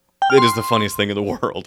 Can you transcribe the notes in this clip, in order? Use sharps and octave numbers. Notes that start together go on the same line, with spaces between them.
G5
F6
C6